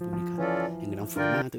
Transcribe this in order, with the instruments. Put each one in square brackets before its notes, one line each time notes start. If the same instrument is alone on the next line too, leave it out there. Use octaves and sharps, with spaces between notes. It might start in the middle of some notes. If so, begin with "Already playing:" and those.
Already playing: [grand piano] F3
F3
[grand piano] E3 [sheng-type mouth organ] C#4 F4 A4 D5
[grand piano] D3 [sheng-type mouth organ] F4 A#4 D5 G5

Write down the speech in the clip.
publicar, en gran formato